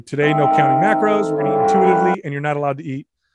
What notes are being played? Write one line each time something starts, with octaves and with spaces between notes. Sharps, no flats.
D#3 G#3 C4 E5
A#4
A4
C#3 E3 G3
F4
F#4
A#4
B4
F5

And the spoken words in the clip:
Today, no counting macros. We're going to eat intuitively and you're not allowed to eat